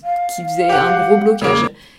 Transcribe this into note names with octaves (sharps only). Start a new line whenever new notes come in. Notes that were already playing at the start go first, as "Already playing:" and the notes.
F5
G4 F#5
C#3 A#3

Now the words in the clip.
qui faisait un gros blocage.